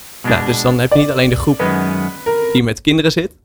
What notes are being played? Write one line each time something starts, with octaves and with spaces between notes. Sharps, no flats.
B2 G#3 D4
D5
F#2 D#3 G#3 B3 B4
A#4